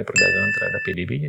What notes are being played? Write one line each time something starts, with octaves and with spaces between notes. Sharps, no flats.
A6 E7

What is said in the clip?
perdagangan terhadap PDB-nya